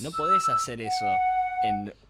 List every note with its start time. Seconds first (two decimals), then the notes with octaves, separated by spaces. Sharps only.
0.14 E6
0.85 F#5